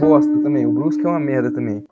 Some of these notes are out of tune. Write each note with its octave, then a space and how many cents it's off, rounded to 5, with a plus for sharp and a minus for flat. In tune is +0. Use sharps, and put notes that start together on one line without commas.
D4 +40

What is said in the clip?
bosta também. O Brusque é uma merda também.